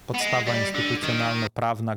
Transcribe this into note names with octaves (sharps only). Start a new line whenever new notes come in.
B3
G#3
G3
D3
D#3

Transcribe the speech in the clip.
podstawa instytucjonalno-prawna,